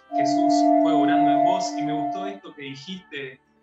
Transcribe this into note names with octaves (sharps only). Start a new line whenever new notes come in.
D4 E5 F5